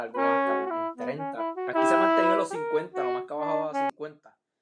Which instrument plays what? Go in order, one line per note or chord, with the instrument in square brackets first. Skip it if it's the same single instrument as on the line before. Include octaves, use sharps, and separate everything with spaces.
[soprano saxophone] B4
[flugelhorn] C#4 [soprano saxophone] A#4
[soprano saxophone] F#4
F#4
E4
B3
C#4
E4
F#4
[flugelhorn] E4 [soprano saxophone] G4
[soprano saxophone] B4
G4
A#4
F#4
D4
C#4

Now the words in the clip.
algunos hasta en 30. Aquí se ha mantenido en los 50, lo más que ha bajado a 50.